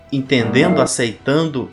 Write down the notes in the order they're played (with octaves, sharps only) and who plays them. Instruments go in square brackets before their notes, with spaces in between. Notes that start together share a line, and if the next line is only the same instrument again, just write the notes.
[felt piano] B2 G3 A#3
[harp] F#1 [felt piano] D4 E5 C7